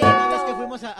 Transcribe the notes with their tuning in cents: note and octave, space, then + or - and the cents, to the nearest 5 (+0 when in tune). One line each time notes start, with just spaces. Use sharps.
F#4 +5 C#5 +45 G#5 +40